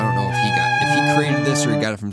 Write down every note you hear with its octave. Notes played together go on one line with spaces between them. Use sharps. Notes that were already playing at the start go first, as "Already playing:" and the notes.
Already playing: B2 A5
G#5
D3
D3 D5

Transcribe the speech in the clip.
I don't know if he got if he created this or he got it from